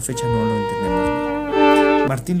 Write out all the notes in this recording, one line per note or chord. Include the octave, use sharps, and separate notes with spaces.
A#4
D4
D4 G4 A4